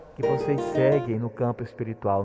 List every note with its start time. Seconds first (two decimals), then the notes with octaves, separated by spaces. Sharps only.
0.23 D#2 D#3 G3 A#4
0.40 G#4
0.58 F4
0.75 D#4
0.92 F4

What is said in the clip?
que vocês seguem no campo espiritual.